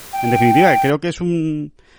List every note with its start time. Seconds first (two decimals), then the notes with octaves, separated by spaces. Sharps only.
0.13 G5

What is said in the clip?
En definitiva, creo que es un